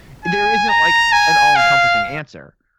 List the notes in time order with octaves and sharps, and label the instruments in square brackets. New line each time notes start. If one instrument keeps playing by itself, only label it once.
[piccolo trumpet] G#5
A#5
G#5
F5